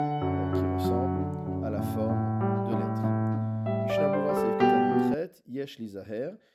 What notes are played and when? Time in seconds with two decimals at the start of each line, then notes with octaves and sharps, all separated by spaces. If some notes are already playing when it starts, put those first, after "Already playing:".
Already playing: D3 F#5
0.21 F#2
0.53 F#2
0.84 F#3
1.15 D3
1.46 F#2
1.78 A2
2.09 A2
2.41 G3
2.72 A2
3.04 A2
3.35 A2
3.66 G3 E5
3.90 D5
3.98 G3
4.13 C5
4.29 G3
4.37 A4
4.60 B2 G4
4.92 B2